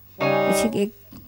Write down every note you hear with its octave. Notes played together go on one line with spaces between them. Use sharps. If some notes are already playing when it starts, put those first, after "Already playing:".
C#3 G3 D#4 C#5 G#5